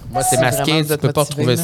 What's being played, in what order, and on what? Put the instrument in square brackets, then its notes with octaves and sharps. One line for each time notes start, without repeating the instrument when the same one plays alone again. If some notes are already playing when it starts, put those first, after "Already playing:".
[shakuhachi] F#5
E5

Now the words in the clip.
moi c'est Si masqué tu peux pas retrouver là.